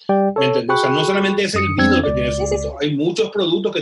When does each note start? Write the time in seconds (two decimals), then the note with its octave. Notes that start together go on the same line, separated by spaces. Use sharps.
0.09 G3 G4 D5 G5
0.36 A4 C#5
0.69 F#4 G#4 G5 B5 C#6 F#6
1.54 F#2 D#6 C#7
1.78 F2 B3 C4 D4 E6 G#6
2.04 C#2 D5